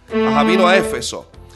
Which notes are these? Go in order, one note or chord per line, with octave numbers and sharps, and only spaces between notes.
A3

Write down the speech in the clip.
Ajá, vino a Éfeso